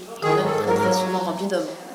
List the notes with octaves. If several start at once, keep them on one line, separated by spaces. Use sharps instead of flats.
D#3 G#4
G#2
A4
G#2
F#3 A#4
A#4
F#3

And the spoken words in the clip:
quand même très très souvent rempli d'hommes.